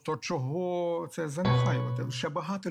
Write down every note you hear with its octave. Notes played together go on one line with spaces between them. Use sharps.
B2 B4 C#5